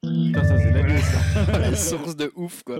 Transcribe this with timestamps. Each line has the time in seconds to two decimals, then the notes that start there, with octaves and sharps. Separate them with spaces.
0.03 E3 A#3
0.34 E2 G2 D3 D5 A6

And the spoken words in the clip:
Putain, ça c'est de la voilà. news ça. la source de ouf, quoi.